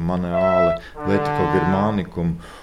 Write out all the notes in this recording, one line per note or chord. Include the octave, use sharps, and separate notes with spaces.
E5
D3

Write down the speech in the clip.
manuāli Letiko Germānikumu